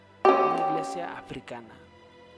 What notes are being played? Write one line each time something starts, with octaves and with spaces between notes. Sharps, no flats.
C#4 G4